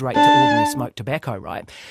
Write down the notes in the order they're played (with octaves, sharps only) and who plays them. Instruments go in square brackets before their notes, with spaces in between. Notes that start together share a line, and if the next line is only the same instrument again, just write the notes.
[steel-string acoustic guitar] D4 [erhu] A5